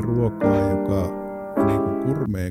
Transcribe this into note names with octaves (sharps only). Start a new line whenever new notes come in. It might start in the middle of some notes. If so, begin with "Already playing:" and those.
Already playing: G#2 E3
G3 A#3 D4
G#3 C#4 E4 G4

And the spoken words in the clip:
ruokaa, joka niin kuin kurmee